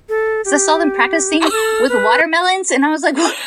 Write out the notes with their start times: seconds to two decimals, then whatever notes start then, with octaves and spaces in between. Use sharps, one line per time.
0.09 A4
0.45 G4
1.42 G4
1.52 A4
1.89 B4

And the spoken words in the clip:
Because I saw them practicing with watermelons, and I was like,